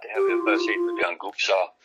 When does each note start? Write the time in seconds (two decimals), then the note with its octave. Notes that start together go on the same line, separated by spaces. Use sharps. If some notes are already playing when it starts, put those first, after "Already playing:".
0.16 G4
0.29 F4
0.44 E4
0.57 F4
0.75 F4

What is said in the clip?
Det har vi jo før set med Bjørn Gub, så...